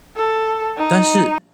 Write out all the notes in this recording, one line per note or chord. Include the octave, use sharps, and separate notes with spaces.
A4
D#4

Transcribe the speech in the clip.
但是